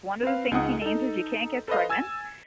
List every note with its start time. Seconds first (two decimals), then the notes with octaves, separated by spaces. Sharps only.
0.23 C4 B4 F5
0.51 C#2 D#4 G#4 F#5 D#6
0.82 D#4 A4
1.68 A4 B4 C5 D#5 F5
1.90 G#5 E6 G#6 A6 E7